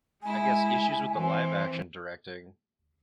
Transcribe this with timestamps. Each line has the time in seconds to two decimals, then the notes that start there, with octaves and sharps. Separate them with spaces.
0.23 G#3 E4 G#5
1.13 E3 C4